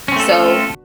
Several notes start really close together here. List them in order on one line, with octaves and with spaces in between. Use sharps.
C#4 C4 A3 A4 F4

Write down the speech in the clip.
So,